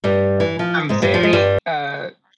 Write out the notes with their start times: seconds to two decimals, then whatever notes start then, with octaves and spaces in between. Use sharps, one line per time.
0.04 G2 G3
0.40 E3
0.59 F3
0.89 G#2 G#3
1.02 G2 G3
1.14 F3
1.23 G#3
1.33 G2 G3